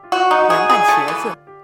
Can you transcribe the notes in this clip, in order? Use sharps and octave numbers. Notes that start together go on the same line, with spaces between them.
F#4
D#4
G#4
G#4
A3
E3